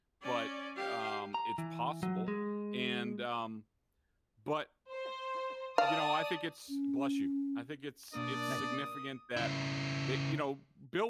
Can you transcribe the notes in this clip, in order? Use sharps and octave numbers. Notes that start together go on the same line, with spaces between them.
C#4 D5
G4 F5
A#5
E3
F#3
G#3
C5
D5 F5 A5 D#6
C#4
B2 A#3 D4 A#4 D5 D#6
C#3 E4